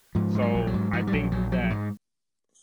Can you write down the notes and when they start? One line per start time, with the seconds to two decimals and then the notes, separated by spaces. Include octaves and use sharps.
0.15 G#2 F3
0.35 G#2
0.42 F#3
0.54 A#1
0.67 F#3
0.73 G#2
0.93 G#2 F3
1.07 G3
1.12 A#1 F#3
1.32 A#1 F#3
1.52 A#1 F#3
1.70 G#2 G#3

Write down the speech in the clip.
So I think that